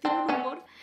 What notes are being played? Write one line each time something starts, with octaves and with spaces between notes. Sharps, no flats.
C4 D4
B3 C#4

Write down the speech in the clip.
Tiene un humor